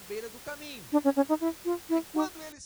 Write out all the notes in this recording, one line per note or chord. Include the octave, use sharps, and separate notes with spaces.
D4
C#4
C#4
D#4
E4
F4
E4
D#4